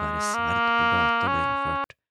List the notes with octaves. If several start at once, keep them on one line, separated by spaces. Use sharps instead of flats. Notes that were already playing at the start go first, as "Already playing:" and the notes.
Already playing: G#3
A#3
C#4